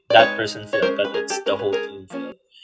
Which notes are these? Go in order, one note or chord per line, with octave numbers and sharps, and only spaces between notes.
D5
G#3 C4 D#4 B4 C#5
C#5
G#3 C#4 A#4 C5
B4
G#4 A#4
G4 A4
G#3 C#4 A#4
B4
G#4 A#4
F3 A#3 C#4